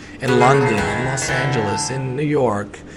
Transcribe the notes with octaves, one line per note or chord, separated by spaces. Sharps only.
C#3 B3
A#3
A3
F#3
F3
D#3 E3
D#3
D3 E3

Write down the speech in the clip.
in London, in Los Angeles, in New York,